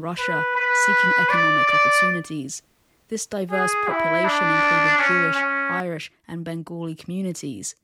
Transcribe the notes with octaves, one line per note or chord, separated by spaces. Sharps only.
B4
B4
D5
D5
G#4
E4
D4
C#4
C#4